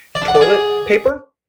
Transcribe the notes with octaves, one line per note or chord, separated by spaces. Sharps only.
D5
D4
F#5
D5
G#4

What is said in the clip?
toilet paper.